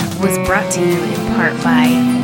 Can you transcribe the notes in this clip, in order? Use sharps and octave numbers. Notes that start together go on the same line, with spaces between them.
F#3
F3
A3
A#3
B3